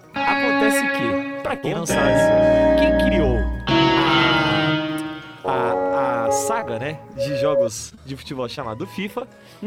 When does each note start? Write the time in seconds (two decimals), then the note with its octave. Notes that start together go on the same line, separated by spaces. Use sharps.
0.16 C#4
1.90 A#1 G3 C#4 D#4 G#6
3.68 C#2 F#3 E4
4.07 D#3
5.44 F#2
5.70 C#4
6.27 G#4
7.18 C#5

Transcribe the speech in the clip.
acontece que, pra quem não Acontece. sabe, quem criou a, a, a saga, né, de jogos de futebol chamado FIFA